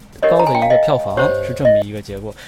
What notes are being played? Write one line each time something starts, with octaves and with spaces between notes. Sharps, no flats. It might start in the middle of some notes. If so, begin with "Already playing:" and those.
G4 A#4 C#5 D#5
A#5
G#5
G5
F5
D#5
G4 C5 C#5
D#5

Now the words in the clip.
高的一个票房，嗯是这么一个结果。